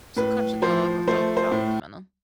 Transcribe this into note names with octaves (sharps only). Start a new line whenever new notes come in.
A2 B4
F3 C5
A3 C5
C5
A2